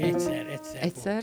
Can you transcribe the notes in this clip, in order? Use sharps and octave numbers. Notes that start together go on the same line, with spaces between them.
F3
F3
D#4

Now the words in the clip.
Egyszer, egyszer Egyszer?